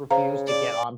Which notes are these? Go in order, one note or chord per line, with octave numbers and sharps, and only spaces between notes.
C#3 C5 F5 A#5
D5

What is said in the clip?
refuse to get on